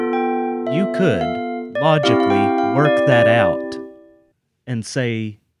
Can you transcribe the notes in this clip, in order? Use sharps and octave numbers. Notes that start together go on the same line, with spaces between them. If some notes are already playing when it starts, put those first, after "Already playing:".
Already playing: B3 F4 A4
G5
E5
E5
F5
D5
C4 E4 G4 F5
F5
G5
F5
D5
D5